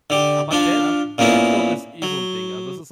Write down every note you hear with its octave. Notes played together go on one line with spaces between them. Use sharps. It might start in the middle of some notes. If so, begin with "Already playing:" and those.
D3 G4
F3 D4 F4
A#2 C#3 A#3 B3 E4
F#3